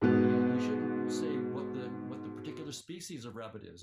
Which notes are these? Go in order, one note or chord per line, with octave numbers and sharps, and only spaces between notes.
G#2 B2 B3